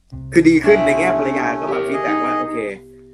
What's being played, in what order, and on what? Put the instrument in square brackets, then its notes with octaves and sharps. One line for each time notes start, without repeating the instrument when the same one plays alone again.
[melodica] A3 C#4 [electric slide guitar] D4 E5
[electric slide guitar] G4 A#4
[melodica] G#4 D#5
[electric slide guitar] D#4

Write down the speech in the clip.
คือดีขึ้นในแง่ภรรยาก็มา feedback ว่าโอเค